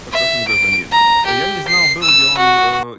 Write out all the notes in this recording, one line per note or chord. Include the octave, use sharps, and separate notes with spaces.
E5
D7
A#5
G4
C7
E6
F#4